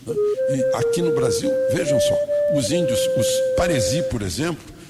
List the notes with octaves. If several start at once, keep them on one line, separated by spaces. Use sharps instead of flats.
A#4
G#4
C5
C5
A#4
A#4
C5
C5
D5
D5
D5
C5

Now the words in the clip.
Né? E aqui no Brasil, vejam só, os índios, os Paresi, por exemplo,